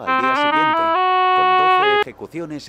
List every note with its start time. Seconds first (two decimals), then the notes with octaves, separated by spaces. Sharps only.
0.07 C4
0.22 C4
0.37 D4
0.52 D#4
0.74 E4
0.95 F#4
1.83 G#4